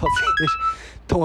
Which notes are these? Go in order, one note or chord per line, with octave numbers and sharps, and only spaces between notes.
B5
F#6
E6
G#6
E6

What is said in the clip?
vocês estão